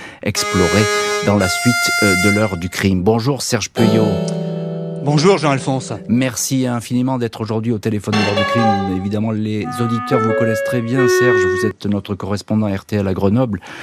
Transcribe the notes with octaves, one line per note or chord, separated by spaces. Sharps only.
G#3
F5
E3 F#3 G3 A4
G3
C#5
G4
B3
A4
C#5
F#4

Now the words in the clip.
explorer dans la suite euh, de l'heure du crime. Bonjour Serge Puyot. Bonjour Jean-Alphonse. Merci infiniment d'être aujourd'hui au téléphone de l'heure du crime. Évidemment, les auditeurs vous connaissent très bien. Serge, vous êtes notre correspondant RTL à Grenoble